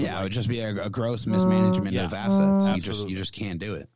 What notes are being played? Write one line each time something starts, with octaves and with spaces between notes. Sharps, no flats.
F#3
G3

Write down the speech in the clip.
Yeah, like, it would just be a, a gross mismanagement yeah, of assets. Absolutely. You just you just can't do it.